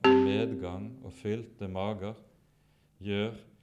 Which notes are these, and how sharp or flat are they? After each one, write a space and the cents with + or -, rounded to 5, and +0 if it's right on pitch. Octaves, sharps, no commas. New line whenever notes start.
C4 +0 G4 +0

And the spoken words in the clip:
og medgang og fylte mager gjør